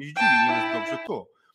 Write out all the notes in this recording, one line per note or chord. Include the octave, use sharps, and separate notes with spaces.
G5 A5
E4